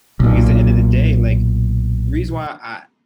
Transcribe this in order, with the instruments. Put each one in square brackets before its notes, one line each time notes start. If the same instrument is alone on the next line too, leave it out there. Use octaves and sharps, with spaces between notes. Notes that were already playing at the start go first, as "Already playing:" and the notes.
[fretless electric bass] B1 A#2